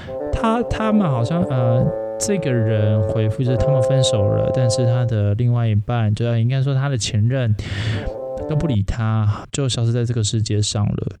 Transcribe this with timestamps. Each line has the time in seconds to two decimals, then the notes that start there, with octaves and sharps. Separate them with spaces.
0.08 C3
0.20 D3
0.32 C3
0.44 D3
0.56 C3
0.69 D3
0.80 C3
0.92 D3
1.05 C3
1.17 D3
1.29 C3
1.41 D3
1.53 C3
1.83 A2
3.46 A2
3.58 C3
7.95 D3
8.03 C3
8.11 A2
8.18 C3
8.39 D3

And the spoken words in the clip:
他他们好像呃。这个人回复是他们分手了，但是他的另外一半，就要应该说他的前任都不理他，就消失在这个世界上了。